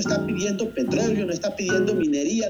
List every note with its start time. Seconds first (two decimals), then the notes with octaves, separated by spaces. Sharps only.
0.05 F#2 D#3 G#3 F6
0.88 F#2 D#3 G3
1.69 B2 G#3 F#6